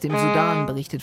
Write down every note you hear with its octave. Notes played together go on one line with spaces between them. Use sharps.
G#3